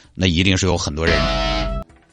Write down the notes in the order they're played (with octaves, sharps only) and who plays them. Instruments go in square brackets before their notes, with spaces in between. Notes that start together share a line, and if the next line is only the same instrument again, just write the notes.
[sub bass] F#1 [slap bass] C2 [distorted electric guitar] G#2 [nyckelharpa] E5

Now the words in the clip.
那一定是有很多人，